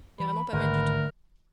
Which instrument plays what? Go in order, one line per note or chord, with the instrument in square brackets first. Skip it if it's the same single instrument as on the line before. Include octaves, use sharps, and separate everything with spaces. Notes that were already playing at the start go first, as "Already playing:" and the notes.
[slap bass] E3 [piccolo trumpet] B5
[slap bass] G#1 [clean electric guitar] D2 [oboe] A#4 [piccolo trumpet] B4